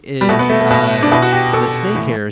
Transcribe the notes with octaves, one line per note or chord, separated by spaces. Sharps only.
G3
B2 A3
B3
A3
A3
B2
D4
B2 E4
F#4
G4
B2 A4
A2 E3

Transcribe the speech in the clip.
is uh, the snake hair